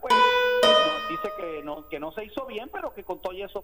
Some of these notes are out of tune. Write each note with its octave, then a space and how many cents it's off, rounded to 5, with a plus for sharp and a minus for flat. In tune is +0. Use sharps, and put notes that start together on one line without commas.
B4 +5
D#5 -5